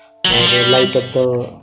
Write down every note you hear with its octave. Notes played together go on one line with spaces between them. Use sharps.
F#3
A2
F3
G3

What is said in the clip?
और लाइट ऑफ़ द